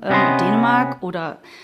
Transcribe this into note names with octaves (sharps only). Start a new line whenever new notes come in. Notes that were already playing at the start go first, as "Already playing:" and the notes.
C3 B3 C#4 D#5 C6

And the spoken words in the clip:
ähm, Dänemark oder